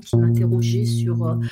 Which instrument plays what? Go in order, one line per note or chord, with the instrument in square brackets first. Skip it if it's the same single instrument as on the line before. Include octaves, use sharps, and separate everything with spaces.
[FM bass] A#2